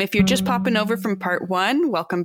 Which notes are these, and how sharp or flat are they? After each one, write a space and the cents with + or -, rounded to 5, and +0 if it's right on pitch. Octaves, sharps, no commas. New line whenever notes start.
F#3 +40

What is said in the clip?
if you're just popping over from part one, welcome